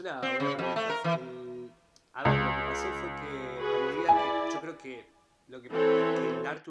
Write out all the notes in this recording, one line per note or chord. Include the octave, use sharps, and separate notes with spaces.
C4
C#3
F2
A3
A#4
E3
C#2
F#4 G#4 B4
E4 D5 G#5
E3 C4 A4 C#5